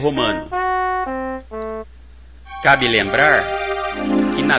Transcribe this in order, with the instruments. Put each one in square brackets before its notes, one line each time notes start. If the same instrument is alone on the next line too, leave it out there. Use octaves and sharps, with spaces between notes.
[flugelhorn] D#4
F#4
C4
A3
[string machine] G5 C#6
G4 D#5 F5 G5 D6
G#3 C4 D4 F4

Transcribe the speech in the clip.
Romano. Cabe lembrar que na